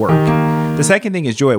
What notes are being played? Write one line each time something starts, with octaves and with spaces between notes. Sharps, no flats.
D#3 G4
A#3